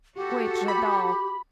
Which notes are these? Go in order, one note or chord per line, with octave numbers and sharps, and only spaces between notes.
F#4 G4 A4
B5